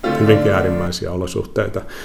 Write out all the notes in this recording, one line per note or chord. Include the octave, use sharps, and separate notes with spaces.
D3 A3 C4 F4
D4